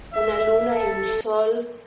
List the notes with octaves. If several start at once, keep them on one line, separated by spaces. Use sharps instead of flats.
E5
A4